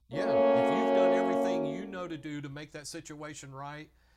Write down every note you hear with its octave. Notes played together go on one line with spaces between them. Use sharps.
A3 A#3 C#4 F#4 C#5